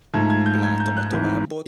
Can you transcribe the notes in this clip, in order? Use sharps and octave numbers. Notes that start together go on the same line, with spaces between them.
G#2 F3 A3 G#6
G#6
G6
G#6
G6
F#6
G#1 G#2 E3